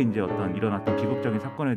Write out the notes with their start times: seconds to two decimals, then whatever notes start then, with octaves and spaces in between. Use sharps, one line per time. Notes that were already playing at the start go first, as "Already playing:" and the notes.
Already playing: B2 F#3 B3 D4
0.27 A2 G#3 D4 A4
0.87 G#2 G#3 C#4 G#4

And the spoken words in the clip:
이제 어떤 일어났던 비극적인 사건에